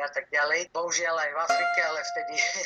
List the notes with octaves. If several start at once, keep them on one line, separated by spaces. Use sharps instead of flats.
F5